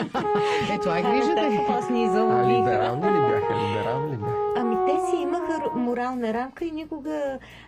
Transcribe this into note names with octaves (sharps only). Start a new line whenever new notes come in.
G#4
G#4
G#4
G#4
F#4
G#4
A#4
G#4
F#4
F4
D#4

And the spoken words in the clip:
Е, това е грижата. После ни А либерални ли бяха? Либерални ли бяха? Ами те си имаха морална рамка и никога